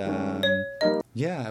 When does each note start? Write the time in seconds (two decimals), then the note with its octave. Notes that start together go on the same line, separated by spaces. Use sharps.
0.05 D#3 G#3 C#4
0.43 C#5
0.81 G3 A#3 D#4 A#4 D#5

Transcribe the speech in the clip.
um, yeah,